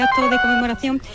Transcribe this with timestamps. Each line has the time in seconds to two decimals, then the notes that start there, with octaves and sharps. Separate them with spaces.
0.02 G5
0.12 C6
0.22 C#5
0.31 F#5